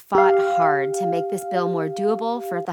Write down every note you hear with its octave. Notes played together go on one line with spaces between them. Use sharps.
G4 F5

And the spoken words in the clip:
fought hard to make this bill more doable for the